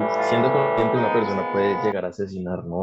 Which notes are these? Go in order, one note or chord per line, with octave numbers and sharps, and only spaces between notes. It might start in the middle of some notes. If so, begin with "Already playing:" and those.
Already playing: A2 E3 G3
F4
A#2 F3 G#3 B3 D#4